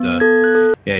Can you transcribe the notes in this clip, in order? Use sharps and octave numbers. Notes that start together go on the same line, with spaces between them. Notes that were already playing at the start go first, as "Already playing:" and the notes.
Already playing: B3
A4 G#6
F#6
A4